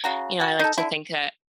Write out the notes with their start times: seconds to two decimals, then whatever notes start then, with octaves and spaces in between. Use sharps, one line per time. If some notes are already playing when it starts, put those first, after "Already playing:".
0.04 C#3 F#4 A#5
0.40 F#4 A5
0.59 D#4 A4
0.78 D3 E4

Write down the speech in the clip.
you know i like to think that